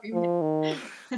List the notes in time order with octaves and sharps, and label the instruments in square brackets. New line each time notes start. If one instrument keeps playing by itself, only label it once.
[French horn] F3
D#3